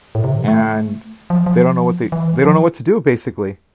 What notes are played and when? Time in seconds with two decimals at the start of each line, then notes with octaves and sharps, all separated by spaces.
0.15 A2
0.24 C3
0.31 D3
0.39 E3
0.48 A3
1.30 F3
1.46 F3
2.12 E3
2.45 F3